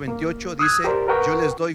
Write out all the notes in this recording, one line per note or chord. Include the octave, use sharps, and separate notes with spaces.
A#3
D#6 E6 F#6 G#6
G4 A#4 C5 D5
A#4 B4 F#5 G5 C#6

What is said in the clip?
28 dice, yo les doy